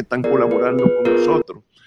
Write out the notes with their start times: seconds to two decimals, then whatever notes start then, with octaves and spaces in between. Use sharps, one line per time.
0.24 B3 F4 G#4 A#4 D5
0.51 B4
0.79 B4
1.05 B3 F4 G#4 A#4